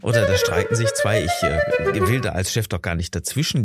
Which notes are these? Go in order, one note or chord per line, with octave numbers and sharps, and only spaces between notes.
D5
C#5
B4
A#4
A4
A#4
C#5
D5
D#5
F5
E5
D5
B4
G4
F#4